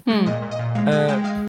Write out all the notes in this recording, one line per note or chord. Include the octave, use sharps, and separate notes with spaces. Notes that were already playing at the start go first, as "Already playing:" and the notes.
G#3
A#2 D#5
A#2
D#5
A#2
G#3 F5
G#3 G#5
G#3 G5
G#3 F5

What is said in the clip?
Mm. Eh,